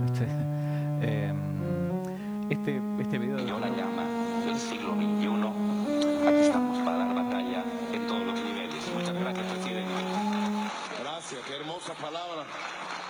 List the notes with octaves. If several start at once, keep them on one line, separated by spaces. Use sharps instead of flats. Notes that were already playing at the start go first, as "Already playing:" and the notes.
Already playing: B2
D3
F3
F#3
G#3
A#3
G#3
G#3
D4
D4
B3
A#3
F3
F#3
G#3